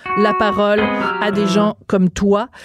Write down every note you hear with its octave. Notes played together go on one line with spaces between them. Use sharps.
F#4
G#3 B3 C4 G#4
F#3 G4 A#5 E6 F6
E3 F3 E4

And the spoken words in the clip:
la parole à des gens comme toi